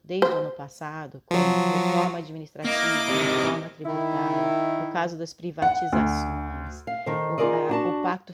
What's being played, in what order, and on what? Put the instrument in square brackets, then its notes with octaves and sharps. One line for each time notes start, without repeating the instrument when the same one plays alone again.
[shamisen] C5
[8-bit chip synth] F3 F#3
[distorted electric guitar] A#3 [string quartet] E4 D#5 D6
[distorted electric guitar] C3 D#3
[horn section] D#3 E4
[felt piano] F#5
D2
[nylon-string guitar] F5
D#3 A4 C5
D#4 F4 G#4 A#4 D5 D#5
D4 F#4 A5